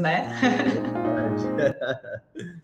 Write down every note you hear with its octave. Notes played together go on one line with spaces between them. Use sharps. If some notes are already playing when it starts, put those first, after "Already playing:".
A#2
G#3
C4
D#4
A#2
F4
A#2 D#4
G#3
C4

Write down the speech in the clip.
né? Verdade.